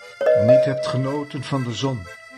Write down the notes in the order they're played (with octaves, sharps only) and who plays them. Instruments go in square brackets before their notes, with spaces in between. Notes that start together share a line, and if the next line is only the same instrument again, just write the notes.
[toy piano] C#5
B4 D#5
D#5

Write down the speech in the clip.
en niet hebt genoten van de zon